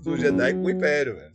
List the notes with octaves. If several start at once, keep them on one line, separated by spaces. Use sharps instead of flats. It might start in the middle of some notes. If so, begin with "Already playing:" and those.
E3
E2
F#2
F#3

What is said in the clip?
do Jedi com o Império, velho,